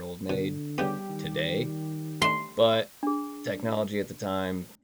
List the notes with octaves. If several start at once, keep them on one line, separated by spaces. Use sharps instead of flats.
B2 D3
C#3 G3 B3 G4
D#3
A3 D4 C6
D4 G#4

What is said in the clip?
old made today. But technology at the time,